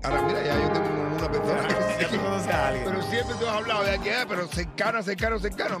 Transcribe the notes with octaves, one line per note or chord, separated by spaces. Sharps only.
G1 F4 G#4
G2 D#3 G#3 F4
G4
G1
G2 D#3 G#3
A#1 C5 D#5
G#2 G3 D4
A#1 D#5 G5
G#2 G3 D4
D#2
D#3 G3 A#3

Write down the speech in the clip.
Ahora, mira, ya yo tengo una persona que Ya tú conoces a alguien. Pero siempre tú has hablado de aquí, pero cercano, cercano, cercano.